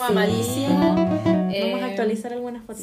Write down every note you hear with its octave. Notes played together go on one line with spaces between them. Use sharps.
F#3
A2
A2
F#3 C4
E4
F#3
E4
A2 D#4
F#3 E4
D#4